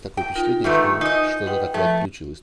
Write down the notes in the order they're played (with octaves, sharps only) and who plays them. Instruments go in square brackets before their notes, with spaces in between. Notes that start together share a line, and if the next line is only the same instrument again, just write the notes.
[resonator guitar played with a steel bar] G5
[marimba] D#4 F4 A#4
[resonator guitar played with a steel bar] G#2 D#3 A3 [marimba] B4 E5
[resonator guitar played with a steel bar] D#4 D#5 [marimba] G#5
[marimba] B4 F#5 G5
[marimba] F3 [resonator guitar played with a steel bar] A3